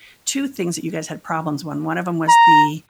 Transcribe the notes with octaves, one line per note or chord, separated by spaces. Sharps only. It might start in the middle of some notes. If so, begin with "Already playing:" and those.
A#5